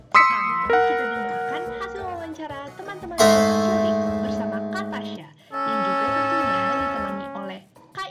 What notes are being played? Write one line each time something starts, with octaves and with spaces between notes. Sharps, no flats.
C6 D#6 E6 B6 C#7
A#4 F#5
G#2 A3 E5 C6
C#4 A4